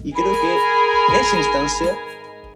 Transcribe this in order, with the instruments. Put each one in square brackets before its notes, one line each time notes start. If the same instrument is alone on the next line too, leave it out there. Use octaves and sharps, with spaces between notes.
[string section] G#4 A#4 G#5 [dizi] B5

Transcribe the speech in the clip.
Y creo que esa instancia